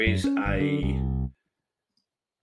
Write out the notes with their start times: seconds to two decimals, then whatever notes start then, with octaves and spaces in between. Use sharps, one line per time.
0.07 F#2
0.24 C#4
0.46 G#1
0.60 D3
0.83 C2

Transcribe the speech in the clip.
is a